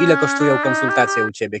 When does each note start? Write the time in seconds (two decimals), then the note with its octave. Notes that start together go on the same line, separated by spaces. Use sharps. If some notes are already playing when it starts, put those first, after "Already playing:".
Already playing: C#4
0.39 D4
0.64 D#4
0.89 G4
1.06 G4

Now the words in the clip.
Ile kosztują konsultacje u ciebie?